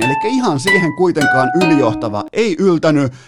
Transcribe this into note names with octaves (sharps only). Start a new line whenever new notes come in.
A5
B5
F#5
D#4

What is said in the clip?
Eli ihan siihen kuitenkaan ylijohtava ei yltänyt,